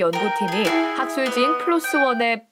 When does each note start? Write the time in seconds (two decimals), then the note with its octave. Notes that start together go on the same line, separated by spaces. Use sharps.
0.13 A#4 G5
0.48 G#4 A4
0.65 E4 F#4 G#4
1.26 B3 D#5
1.84 G5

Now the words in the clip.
연구팀이 학술지인 플로스원에